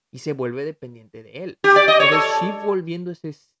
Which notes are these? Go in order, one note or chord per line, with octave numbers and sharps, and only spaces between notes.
G4
D5
D#5
C#5
A4